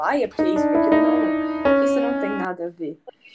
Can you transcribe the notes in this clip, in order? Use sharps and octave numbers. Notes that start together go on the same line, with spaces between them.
D#4
D4
E4
D#4
C#4